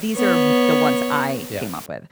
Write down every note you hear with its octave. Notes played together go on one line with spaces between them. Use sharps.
B3 C#5